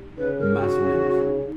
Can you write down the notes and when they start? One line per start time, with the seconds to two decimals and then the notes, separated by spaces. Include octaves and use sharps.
0.18 C#3 B4
0.39 A#4
0.59 F#4
0.81 C#3